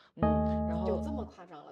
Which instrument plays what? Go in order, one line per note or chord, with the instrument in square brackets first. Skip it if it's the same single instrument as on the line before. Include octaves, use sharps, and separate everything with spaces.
[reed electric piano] D#2 A3 D#5 G#5